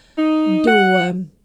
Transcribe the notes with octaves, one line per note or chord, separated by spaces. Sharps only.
D#4
F#5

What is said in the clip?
då